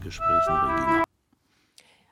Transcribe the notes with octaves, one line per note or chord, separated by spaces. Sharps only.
E5
G4
E4
E4